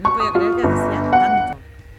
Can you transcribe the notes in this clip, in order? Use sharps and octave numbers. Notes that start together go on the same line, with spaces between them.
C#6
D#6
F4
G1
F#5